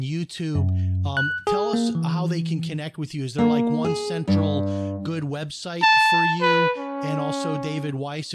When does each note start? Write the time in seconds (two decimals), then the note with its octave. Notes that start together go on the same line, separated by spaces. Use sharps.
0.55 F#2
1.17 F#6
1.47 G#4
1.73 A#3
1.95 E3
3.38 A#3
3.84 G#4
4.28 G2
5.82 A5
6.41 B4
6.78 C#4